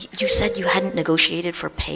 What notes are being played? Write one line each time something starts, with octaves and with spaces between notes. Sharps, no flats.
C5
A#4
C5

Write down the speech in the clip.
you said you hadn't negotiated for pay.